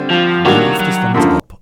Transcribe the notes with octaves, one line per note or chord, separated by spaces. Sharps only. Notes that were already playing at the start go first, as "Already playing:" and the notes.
Already playing: D3 G3 C4
F3
D#3 F#3 G3 A#3 D4 F#4
F#3
F#2 D3 F3